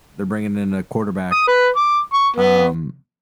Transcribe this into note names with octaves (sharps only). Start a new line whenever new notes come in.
D#6
B4
D6
C#6
B3